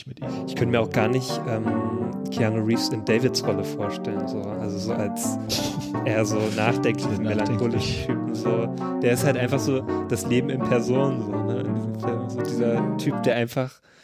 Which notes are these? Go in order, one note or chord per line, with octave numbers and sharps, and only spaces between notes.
C3 D#3 F#3 A3 C4
F#2 D3 F#3
C3 G3 C4 F#4
D#3 G3 A#3 F#4
G2 F#3 A#3 D4 F#4
D3 G3 C4
A2 F#3 A#3
F#3 C4 D#4
A#2 A3 C4 D#4 G4
D3 A3 D4 G4
F#3 A#3 D#4 G4
C3 F#3 A3 C4
F#2 D3 F#3
D#3 G3 A#3 D4
A2 A3 C4
C3 G3 D4
A#2 A3 C4 D#4 F#4
A#2 F#3 C4 F#4
C3 G3 D4 G4
F#3 A3 D4
A2 G3 D4 G4
C3 D#3 A3
A#2 F#3 A#3 D#4 F#4
C3 F#3 A3 C4 F#4
F#3 C4 F#4
A#2 F#3 C4 G4
A#2 A3 D#4 F#4
F#2 D#3 A3 D#4 F#4
D#3 F#3 A#3
A#2 F#3 A3 D4 F#4
F#3 A3 D#4 F#4
A2 G3 D4 G4
A2 F#3 A3
A2 G3 C4 F#4
D#3 G3 D4 F#4
C3 D#3 F#3 A3 D#4
A#2 G3 A#3 D4